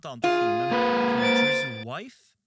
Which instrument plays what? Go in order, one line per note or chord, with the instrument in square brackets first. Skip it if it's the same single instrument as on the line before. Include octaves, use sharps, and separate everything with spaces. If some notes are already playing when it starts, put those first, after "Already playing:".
[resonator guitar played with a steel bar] F4 [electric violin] G#4
[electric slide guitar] A#3 B4
[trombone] C5 [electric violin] A6 D7